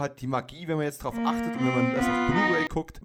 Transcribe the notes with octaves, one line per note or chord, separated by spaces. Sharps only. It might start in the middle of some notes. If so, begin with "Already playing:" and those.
A#3
C4
B3 F4
D#4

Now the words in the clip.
hat die Magie, wenn man jetzt drauf achtet und wenn man das auf Blu-ray guckt,